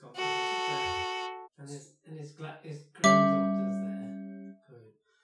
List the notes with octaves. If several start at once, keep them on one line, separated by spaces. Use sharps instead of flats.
F#4 A4
G3 C#4 E5 D6